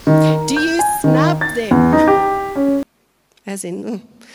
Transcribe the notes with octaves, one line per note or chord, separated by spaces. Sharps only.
D#3
A#4
G6
G#5
D#3
A6
E2
D#4
G4
C#4